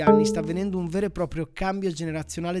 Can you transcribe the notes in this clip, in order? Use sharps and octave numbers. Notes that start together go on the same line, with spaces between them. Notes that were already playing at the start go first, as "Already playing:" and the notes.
G#3 A4